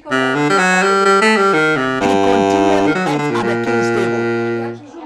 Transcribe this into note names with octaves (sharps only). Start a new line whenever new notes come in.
C3
D3
G3
F#3
G3
G3
A3
G3
D#3
C3
G2
D#3
F#3
D3
D3
A#2
A#2
A#2